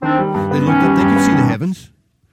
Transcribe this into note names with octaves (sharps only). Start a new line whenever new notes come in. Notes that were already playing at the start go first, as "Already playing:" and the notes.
D#3 C4 D4
G3
G2
B3
D#3 C#4
G3
G2
B3
D#3